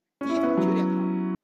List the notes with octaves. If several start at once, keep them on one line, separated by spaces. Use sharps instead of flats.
C#4
E4
C#4
B3
F#3